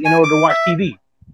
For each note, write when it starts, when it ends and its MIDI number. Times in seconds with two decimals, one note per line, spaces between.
0.05 0.18 80
0.24 0.47 86
0.50 0.71 76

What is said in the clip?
in order to watch TV.